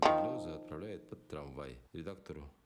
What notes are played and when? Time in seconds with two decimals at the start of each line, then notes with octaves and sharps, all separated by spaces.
0.02 D#3 F3